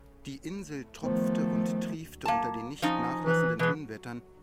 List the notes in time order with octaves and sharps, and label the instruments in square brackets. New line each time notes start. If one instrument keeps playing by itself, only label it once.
[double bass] D#3 F3 [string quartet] A3 [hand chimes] B3 C5
[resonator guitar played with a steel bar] A#3 A5
F3 C#4 D#4
[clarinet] E3
[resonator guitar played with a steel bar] B2 G#3 [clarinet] E3